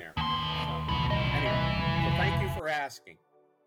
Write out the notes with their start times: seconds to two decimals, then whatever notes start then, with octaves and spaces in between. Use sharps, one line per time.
0.17 D#2 B2 C6
0.89 D#1 C2 B2 E3 B3
1.11 F4 D#5
1.46 C2 A#2 E3
1.75 F1 C#2 F#3